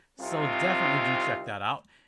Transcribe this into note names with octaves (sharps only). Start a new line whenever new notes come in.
C2 C3 C4 D#4 F4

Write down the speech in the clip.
So definitely do check that out.